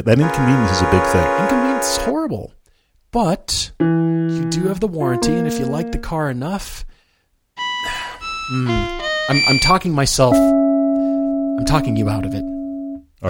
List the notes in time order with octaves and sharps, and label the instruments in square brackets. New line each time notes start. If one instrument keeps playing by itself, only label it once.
[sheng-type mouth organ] C#4 F4 G#4 A#4 B4 C#5
[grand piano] E3
F4
A#3
[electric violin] B5
E6
F4
D#5
D7
[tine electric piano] C#4 E5